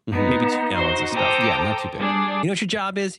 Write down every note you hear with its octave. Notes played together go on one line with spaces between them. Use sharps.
B3 D#4
D#4 F#4 C5 C6
A4 C5 G5 A#5 D6 D#6
G3 D4 G#4 D5